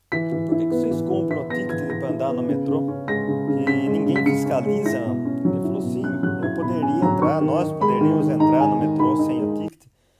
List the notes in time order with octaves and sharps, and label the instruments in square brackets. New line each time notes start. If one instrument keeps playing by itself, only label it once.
[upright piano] E3 B6
E3
E4
B3
E3
E3
E4 B6
B3 A#6
E3 G#6
E3 A#6
E4
B3
C#3
C#3
C#4
G#3 A#6
C#3
C#3
C#4 B6
G#3
C#3
B6
C#3 C#7
C#4
G#3
E4 A#6
B2
C#4
F#3
E4
B2
C#4 F#6
F#3 F#6
E4 G#6
B2 B5
C#4 G#5
F#3 A#5
D#3 C#6
D#3
D#4
G#3 B5
D#3
D#3
D#4 A#5
G#3 G#5
D#3
D#3 B5
D#4
G#3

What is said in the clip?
por que, que vocês compram o ticket para andar no metrô? Que ninguém fiscaliza? Ele falou, sim, eu poderia entrar, nós poderíamos entrar no metrô sem o ticket.